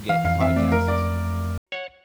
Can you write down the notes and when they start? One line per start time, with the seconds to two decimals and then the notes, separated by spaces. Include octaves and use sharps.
0.09 E3 F5
0.25 F2 F5
0.41 C4 E5
0.56 A3 D5
0.72 F2 A#4
0.88 D5